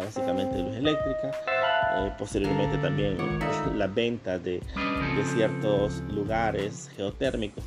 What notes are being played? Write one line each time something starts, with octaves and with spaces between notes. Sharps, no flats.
C4
D#5
C5 E5 F#5 E6 A6 C7
E5 F5 A5 B5 F6 F#6
D3 C#4 D4 A4 A#4 F5
D#3 G#3 F4 C#5 F#5
D#4 A4 D5 E5 F5 B5
G3 C#4 D4 B4 D#5
C#3 F3 C4 A4